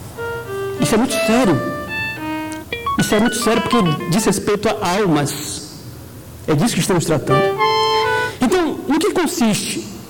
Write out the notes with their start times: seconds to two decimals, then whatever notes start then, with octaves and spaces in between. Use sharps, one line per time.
0.17 A#4
0.46 G4
0.79 D4
1.09 E5
1.44 D5
1.89 A5
2.19 D#4
2.73 A#4
2.86 C#6
2.99 F#6
3.12 E5
3.26 F#6
3.42 D6
3.56 E4
3.72 C6
3.86 F#4
4.00 F4
4.17 A4
7.29 G4 D5
7.59 A4 C6
8.04 B4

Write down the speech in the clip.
Isso é muito sério. Isso é muito sério porque diz respeito a almas. É disso que estamos tratando. Então, no que consiste